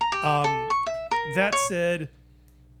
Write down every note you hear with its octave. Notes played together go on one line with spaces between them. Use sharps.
A#5
G4
A4
C#6
E5
A#4
C#5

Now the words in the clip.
Um, that said,